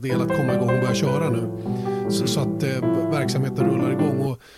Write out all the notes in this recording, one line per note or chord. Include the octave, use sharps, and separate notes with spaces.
A2 E3 G3 B4
C5
B2 G3 D5
C5
A2 G3 C5
B4
A2 F3
B2 G3
G4
A2 E3 G3
A2 E3 G3
A2 F3 E4
B2 G3
A2 E3 G3 F4
D4
A2 G3 D4